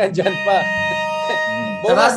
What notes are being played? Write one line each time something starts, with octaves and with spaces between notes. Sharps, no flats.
D#5 A#5